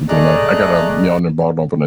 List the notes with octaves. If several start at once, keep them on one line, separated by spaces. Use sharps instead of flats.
A3 G#4 D5 D#5 A#5 F#6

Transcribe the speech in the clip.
doesn't matter. I got a Mjolnir bottle opener.